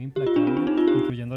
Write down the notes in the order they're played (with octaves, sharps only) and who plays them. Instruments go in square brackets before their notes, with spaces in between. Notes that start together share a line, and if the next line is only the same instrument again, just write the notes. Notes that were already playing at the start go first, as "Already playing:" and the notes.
[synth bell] G4
F4
D4
C4
D4
D#4
F4
G4